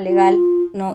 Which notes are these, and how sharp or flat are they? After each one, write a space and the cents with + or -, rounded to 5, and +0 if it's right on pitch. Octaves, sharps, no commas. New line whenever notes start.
F4 +10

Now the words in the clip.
legal, ¿no?